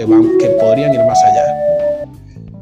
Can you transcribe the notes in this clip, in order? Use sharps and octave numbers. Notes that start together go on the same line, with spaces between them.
E4
F#4
C#5
E5
E5
E5
F#5
D5